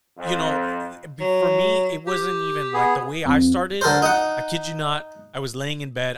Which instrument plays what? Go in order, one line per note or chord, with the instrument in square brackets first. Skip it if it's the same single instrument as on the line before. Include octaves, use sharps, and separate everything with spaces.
[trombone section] F2
[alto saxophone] F#3
G4
[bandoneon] B3 G#4
[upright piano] F2
[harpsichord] D3 A4 A#4 C5
D#4 F#5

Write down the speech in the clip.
you know, be- for me, it wasn't even like the way I started. I kid you not. I was laying in bed.